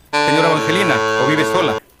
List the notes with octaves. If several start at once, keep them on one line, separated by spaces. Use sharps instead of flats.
D3
A2
A2